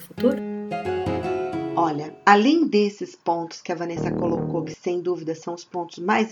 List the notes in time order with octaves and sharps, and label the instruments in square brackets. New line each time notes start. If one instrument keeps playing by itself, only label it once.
[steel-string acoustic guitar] G#3
C#5 D#5 F5
F#4 G#4 C#5 F#5
B2 C4 D#4 E4 F#4 G#4
F4 F#4 E5
C#3 E4
[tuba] D#1 [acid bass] D#3
[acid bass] D#3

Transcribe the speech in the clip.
o futuro? Olha, além desses pontos que a Vanessa colocou, que sem dúvida são os pontos mais